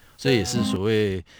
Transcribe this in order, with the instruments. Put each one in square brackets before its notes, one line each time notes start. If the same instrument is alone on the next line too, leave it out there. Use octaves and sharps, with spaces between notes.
[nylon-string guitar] B2 B4
G#3 C4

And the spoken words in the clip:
这也是所谓